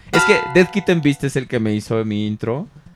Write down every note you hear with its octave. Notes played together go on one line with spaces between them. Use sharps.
F#4 B4 F5 A5